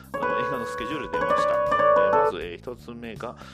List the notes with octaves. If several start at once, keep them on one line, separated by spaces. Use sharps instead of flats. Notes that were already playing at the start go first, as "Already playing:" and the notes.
C#5
B4
C#5
B4
C#5
D5
C#5
D5
C#5
B4
A4